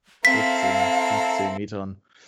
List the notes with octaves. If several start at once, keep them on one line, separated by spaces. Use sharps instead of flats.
C4 E4 A4 A#4 F5 B6